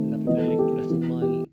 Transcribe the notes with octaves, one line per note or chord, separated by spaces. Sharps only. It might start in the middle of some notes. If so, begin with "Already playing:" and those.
Already playing: D#3 A3 C4
E3 B3 D#5
A4
A4
G4
E3 B3
G4